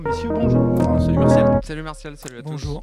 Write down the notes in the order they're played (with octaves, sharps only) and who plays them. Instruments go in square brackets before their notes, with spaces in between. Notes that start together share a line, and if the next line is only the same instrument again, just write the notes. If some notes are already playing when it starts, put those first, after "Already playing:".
[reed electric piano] E2 A#4
D#4
B2 G#3
C#4
E2 D#4
B2 G#3 C#4
D#4
C#4